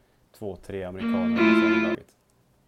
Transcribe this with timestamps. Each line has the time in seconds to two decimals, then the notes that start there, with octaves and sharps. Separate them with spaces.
0.98 A#3
1.35 A3 E4 F4